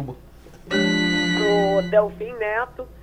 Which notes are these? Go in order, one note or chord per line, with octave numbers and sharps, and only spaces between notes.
F3 G#3 D4 G4 C#5 F#6 B6